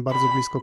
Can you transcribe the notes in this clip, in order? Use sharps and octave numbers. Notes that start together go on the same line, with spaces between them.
B5